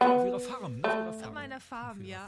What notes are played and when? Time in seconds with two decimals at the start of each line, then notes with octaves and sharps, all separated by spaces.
0.01 B3
0.84 A3